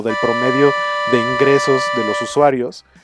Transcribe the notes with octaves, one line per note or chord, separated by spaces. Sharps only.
D5 B5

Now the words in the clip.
del promedio de ingresos de los usuarios